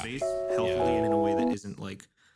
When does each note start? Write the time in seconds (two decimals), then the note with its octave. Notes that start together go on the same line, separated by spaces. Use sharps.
0.21 F#4 C#5 E5
0.50 F#4 C#5 E5
0.80 E4 B4 E5 G#5
1.09 E4 B4 E5 G#5
1.38 B3